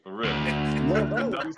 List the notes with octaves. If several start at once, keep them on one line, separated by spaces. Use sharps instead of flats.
D2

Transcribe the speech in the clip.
for real. Well, no, Enough